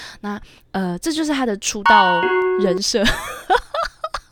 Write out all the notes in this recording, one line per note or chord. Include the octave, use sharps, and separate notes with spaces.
A#5 C#6 F#6
F#4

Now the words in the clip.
那呃，这就是他的出道人设。